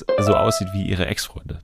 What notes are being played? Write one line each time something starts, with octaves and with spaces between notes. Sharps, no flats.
C5
D5
E5